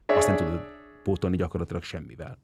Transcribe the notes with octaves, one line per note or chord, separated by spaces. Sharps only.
D4 G#4 C#5 D5 E5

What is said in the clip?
azt nem tudod pótolni gyakorlatilag semmivel.